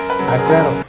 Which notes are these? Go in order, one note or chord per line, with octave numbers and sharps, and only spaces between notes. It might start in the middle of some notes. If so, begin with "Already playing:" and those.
Already playing: F#2 A#4
B4
C#3 F#3
A#4
G#4
F#2 A#4